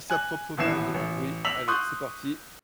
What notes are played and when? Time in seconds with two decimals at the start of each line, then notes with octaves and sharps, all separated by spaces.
0.10 G#5 F#6 F#7
0.57 D#1 A1 B3 E4 C7 E7
0.94 A1
1.45 E6 B6 F7 F#7
1.68 C6 C#6 D#6 F#6 G6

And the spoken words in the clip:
sa propre blague. euh, Oui, allez, c'est parti.